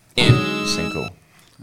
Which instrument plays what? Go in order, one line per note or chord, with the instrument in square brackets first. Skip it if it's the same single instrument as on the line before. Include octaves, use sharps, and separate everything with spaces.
[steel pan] D3 F#3 [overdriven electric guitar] G#3 [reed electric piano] C4 D#4 [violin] E6